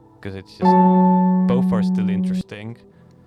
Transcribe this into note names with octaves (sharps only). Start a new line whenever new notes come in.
F#3 A5